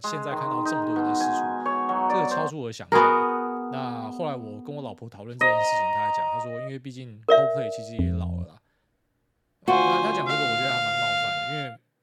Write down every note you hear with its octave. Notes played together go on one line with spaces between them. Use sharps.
G#3
D#3
D#4
B2
G#5
C#5
F#3
D5
C5
B3 F#4 G#4 A#4
D#5 A#5
A#4 D5 E5
F2
D2 F4 F#4 C5 G#5
F5